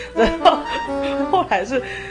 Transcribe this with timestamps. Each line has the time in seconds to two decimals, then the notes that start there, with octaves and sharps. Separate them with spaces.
0.16 E4
0.40 D4
0.65 A#5
0.88 C#4
1.21 D4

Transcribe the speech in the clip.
然后后来是